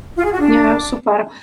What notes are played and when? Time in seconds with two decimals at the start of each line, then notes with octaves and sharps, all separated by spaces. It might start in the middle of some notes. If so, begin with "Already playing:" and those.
0.17 F4
0.25 G#4
0.32 F#4
0.40 D4